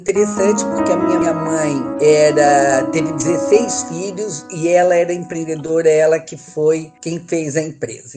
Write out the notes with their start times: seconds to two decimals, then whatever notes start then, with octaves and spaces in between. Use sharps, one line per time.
0.15 G#3
0.37 A#3
0.57 C#4
0.71 E4
0.78 D#4
1.00 E4
1.31 E4
1.42 D#4
1.85 C#4
2.06 D#4
2.27 E4
2.44 C#4
2.49 D#4
2.60 D#4
2.69 E4
2.98 D#4
3.26 C#4
3.54 B3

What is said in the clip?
interessante, porque a minha mãe era teve 16 filhos e ela era empreendedora, ela que foi quem fez a empresa.